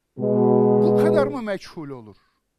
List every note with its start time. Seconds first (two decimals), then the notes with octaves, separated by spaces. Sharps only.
0.19 B2 G#3